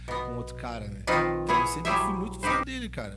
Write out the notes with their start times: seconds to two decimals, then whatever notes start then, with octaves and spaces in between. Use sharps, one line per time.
0.08 B2 B3
1.07 D#3 F3 C4 D#4 F4 B4
1.48 B3 E4 G#4 C#5
1.85 F#3 G3 E4 G#4 C5 E5
2.43 C4 D#4 G4 B4 C5